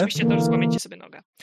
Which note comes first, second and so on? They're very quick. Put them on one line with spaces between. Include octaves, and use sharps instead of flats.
D3 E3 A#3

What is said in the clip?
oczywiście to, że złamiecie sobie nogę.